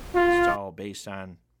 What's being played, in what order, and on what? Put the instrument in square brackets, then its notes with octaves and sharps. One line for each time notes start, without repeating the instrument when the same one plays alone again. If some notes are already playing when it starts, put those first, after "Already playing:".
[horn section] F4